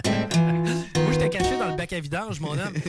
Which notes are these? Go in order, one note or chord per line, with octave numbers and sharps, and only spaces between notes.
A2 G3 G#3 C4 C5 E5
E3 F4
D#3 B3 F4
D#4 F#4